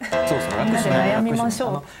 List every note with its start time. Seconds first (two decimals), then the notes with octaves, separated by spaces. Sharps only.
0.12 E2 C5 E5
0.51 E2
0.90 C3 C5 E5